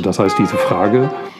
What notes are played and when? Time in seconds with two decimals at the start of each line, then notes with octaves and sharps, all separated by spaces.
0.12 A#2
0.26 G#4
0.39 F3 A#3 D#4 A#4
0.53 C5
0.66 A#2 C#4 C#5
0.84 F4
0.93 F3 A#3 D#4
1.02 G4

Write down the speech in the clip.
das heißt, diese Frage